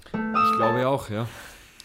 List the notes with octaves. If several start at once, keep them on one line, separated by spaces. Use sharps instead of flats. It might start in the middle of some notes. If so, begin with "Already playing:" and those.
A3
F5 D#6 E6
C#5 G#5 A5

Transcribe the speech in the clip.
Ich glaube auch, ja,